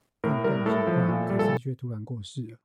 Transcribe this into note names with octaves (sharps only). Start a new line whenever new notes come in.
A2 A#4
G3 A#4
A2 A4
F3
A#2
G3
A4